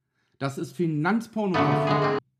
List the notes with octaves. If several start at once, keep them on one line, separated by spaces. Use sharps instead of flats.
D3 E3 F#3 A3 B3
F3
G#3 B3 G#4
A#3 C4